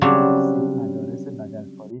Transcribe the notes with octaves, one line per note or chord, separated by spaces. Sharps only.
C#3 F#3 G3 C4 D4 C#5